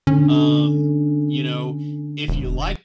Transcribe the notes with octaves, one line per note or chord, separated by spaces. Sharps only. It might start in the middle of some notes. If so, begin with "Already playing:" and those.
D3 C#4
E1